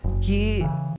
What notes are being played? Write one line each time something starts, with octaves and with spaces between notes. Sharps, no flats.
F#1
C#3 E3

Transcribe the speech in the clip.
que